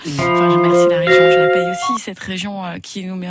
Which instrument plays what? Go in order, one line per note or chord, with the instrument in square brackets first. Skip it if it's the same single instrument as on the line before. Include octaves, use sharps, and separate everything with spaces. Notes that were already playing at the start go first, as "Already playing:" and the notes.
[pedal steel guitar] F3 [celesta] E5 B5
[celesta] C5
[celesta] F#4 C5 A#6 [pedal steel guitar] F5
[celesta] F#5 C#6